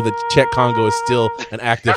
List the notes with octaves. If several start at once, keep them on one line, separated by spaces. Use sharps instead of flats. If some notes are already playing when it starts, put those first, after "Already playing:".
Already playing: A#4